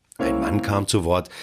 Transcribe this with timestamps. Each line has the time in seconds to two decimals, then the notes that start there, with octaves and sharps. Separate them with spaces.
0.19 C#2 A#3 C4 E4 C#5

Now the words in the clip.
Ein Mann kam zu Wort.